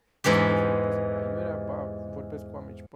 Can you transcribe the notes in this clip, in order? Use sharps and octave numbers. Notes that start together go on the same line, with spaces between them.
E2 G#2 E3 G#3 G4